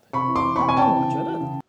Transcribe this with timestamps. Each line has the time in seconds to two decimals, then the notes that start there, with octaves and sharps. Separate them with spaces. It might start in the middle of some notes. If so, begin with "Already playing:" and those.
0.13 C3 B5 C#6
0.27 E3
0.36 C6 D6
0.43 E3
0.56 C3 B5 C#6
0.69 C3 G#5
0.77 G5 A5
0.84 E3
0.99 C#3
1.13 E3
1.26 E3
1.41 C#3